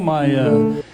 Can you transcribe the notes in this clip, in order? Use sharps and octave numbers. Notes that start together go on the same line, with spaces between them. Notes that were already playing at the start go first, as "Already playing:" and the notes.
D3
A3